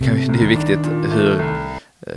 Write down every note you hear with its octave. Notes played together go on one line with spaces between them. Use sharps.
C3 A3
C2
D#3
D4
A#2
A3
C2